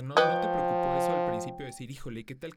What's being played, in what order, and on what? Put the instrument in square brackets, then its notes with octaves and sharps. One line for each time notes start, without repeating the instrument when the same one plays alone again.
[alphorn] F3 [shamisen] B4 D#5 [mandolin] C#5 G5 D6